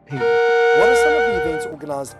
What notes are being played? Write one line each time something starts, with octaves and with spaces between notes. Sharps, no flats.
A#4 F#5